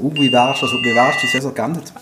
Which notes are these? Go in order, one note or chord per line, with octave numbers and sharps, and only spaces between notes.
F7
E7
D6
B6
A#6
F7